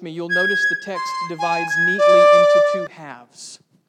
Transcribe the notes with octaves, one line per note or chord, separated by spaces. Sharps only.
G#6
C6
G#5
G#6
D5